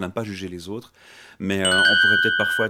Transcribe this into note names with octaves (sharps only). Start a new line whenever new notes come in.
F#7
F#6
G7
G6